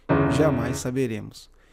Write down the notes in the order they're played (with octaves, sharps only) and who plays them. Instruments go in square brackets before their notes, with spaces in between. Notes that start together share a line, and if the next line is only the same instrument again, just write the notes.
[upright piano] G1 E2 C#3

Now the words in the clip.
jamais saberemos.